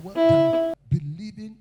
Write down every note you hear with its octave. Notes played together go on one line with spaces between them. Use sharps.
E4